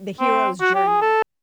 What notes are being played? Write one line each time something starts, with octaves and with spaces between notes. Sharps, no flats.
C4
F#4
G4
G#4
A4